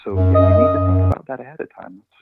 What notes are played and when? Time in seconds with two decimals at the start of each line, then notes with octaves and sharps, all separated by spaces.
0.13 F#2
0.34 F#2 D#5
0.56 F#2
0.78 F#2